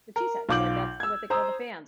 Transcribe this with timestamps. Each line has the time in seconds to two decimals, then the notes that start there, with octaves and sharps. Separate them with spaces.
0.16 A#4
0.49 B1 F4 D6 G6 F#7
1.00 E6 G#6
1.30 C5 A#5 D#6 E6